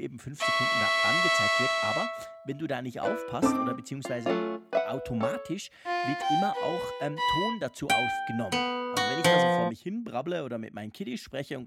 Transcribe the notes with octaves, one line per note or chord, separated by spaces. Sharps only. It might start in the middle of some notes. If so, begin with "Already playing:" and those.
E5 C#6
E4 B4 D5
A3 C4 D#4 A4 D6
F4
F#3 A3 B3 C#4 F4
B4 E5 F#5
A4 C#5
F4
G5
B4
B5
G5
B3
F#4
F3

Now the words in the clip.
eben fünf Sekunden da angezeigt wird. Aber wenn du da nicht aufpasst oder beziehungsweise automatisch wird immer auch ähm, Ton dazu aufgenommen. Also wenn ich da so vor mich hin brabble oder mit meinen Kiddies spreche und